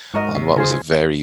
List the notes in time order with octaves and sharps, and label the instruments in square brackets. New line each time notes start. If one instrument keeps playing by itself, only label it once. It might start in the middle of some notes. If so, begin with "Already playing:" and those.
[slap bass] G#2 [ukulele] F#4 A#4 D#5
[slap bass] C3
[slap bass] C#3 [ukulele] F4 G#4 C5